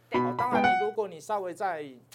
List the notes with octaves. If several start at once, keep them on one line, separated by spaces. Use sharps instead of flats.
B2 B5
B5
G#3 B3 G5
F#5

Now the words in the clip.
对，好，当然你如果你稍微在。